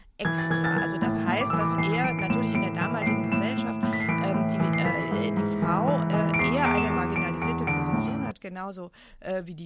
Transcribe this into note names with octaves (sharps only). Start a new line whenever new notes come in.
E3 G#6
A6
E3 G#6
A6
E3 G#6
A2
A2
D6
E3 E6
D6
E3 C7
C7
E3 D7
D7
A2 E7
A2 D7
E3 E7
C7
A2 D7
A2 E7
A2
A2
B6
C7
E3 D7
A2
E3
C7
E3 B6
G#2
G#2
E3
E3
E3
D7
E2 C7
E2 D7
E7
E2
E2 D7
E2 D7
D3 D7
A2